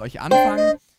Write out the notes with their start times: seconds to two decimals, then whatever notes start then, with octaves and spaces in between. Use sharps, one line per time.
0.31 D4 C5 G5
0.57 D#5